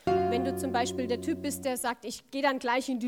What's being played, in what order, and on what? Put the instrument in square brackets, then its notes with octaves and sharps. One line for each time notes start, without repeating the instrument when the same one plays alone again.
[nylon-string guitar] F#2 F4 F#4 F5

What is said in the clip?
Wenn du zum Beispiel der Typ bist, der sagt, ich gehe dann gleich in die